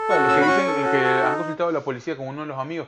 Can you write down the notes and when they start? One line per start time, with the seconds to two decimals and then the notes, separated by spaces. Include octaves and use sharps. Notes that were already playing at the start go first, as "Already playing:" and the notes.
Already playing: A4
0.10 F#4 C#6
0.28 C#4 E6
0.41 B5
0.47 C#4 C#6
0.67 A4
0.85 F#4
1.04 A4
1.22 D#4